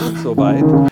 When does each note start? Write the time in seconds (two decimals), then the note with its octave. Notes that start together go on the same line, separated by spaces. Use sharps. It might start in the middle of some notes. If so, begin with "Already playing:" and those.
Already playing: E3
0.38 C#3
0.49 C#3
0.61 D#3
0.73 C#3